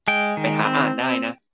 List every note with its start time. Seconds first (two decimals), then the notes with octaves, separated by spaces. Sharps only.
0.08 G#3 G5
0.37 D#3
0.65 C4